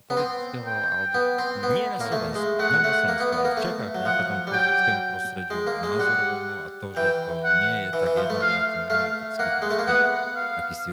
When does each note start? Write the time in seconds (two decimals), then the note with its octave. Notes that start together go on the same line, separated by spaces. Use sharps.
0.10 B3
0.17 C4
0.66 G5
1.14 B3
1.38 C4
1.63 B3
2.00 A#3
2.12 A3
2.35 G#3
2.59 A3 F#5
2.84 A3
3.08 A#3
3.20 B3
3.32 B3
3.45 A#3
3.57 A3
3.94 F#3
4.05 F3 F#5
4.47 G3
4.53 F#3 G5
5.50 G#3
5.67 A#3
5.83 G#3
5.99 G3 F#5
6.96 E3 G5
7.44 F#5
7.93 E3
8.06 E3
8.17 F3
8.30 A3
8.42 F5
8.90 A3 F5
9.39 A#3 F#5
9.62 G#3
9.71 A3
9.79 A#3
9.87 B3 F#5
10.36 F5